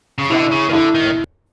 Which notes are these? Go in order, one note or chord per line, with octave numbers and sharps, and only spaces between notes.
C#3
D3 E4
C#3
D#3
D3 E4
D#3